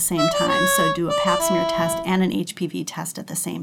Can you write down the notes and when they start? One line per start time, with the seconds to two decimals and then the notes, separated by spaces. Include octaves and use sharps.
0.18 E5
0.33 D5
0.48 C#5
1.09 D5
1.25 D5
1.39 E4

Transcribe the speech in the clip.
same time, so do a pap smear test and an HPV test at the same